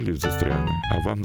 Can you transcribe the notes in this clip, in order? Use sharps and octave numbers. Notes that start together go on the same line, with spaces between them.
F2 C#3 C4 A4 D5 F#5
D3 E3 F#3 B3 G#4
A#5
A1 G#2 G#5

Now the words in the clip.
ліфт застрягне, а вам